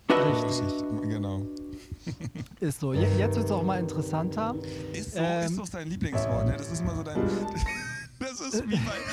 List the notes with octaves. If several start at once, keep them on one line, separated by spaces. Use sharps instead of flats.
D4 F#4 B4 D#5 E5
D2 G2 C3 D#3
A1 C#5 E5
B2 G3 G#3 D4 F4
A5
A#6 C#7 D#7